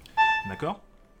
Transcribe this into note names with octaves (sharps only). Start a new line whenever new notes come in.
A5